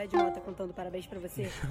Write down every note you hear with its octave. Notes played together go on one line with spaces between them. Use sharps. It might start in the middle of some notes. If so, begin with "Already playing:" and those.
F4 F5 G5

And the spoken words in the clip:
Ed Mota cantando parabéns pra você,